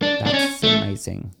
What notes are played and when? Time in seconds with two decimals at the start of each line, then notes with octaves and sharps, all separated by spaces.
0.02 D4
0.26 D4
0.34 C#4
0.63 A3